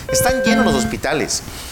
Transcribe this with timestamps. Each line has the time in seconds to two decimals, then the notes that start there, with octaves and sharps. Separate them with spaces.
0.09 C5
0.46 A3 F5 G6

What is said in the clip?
Están llenos los hospitales.